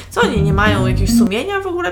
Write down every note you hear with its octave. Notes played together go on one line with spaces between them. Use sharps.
G3
D#2
G1
G2
B2
G1
A#3